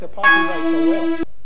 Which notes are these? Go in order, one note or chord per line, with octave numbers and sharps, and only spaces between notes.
E4 G#5 C#6